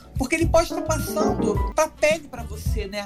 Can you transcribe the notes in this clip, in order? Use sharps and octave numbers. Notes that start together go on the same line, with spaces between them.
D4 E4 D#5
F6
A3 G4
G#3 A3 C4 C#4 G4 G#4
F#3 G#3 D#4 G#4 A#4
B5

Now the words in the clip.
Porque ele pode estar passando para pele para você, né?